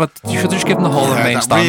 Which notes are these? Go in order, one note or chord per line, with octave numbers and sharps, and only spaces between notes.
G#2 D#3 F#3 A#3
D3 F3 A3 C#4 E4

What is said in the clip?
Had, you should have just given the whole of the Yeah, main that stand.